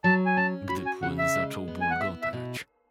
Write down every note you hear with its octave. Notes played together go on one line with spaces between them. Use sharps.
F#3 A5
G#5
C#4 A5
F#4 B5
G#5
C#3 F#5
E5
G#3
B3
G#5
F#5
E4 E5
E5
B2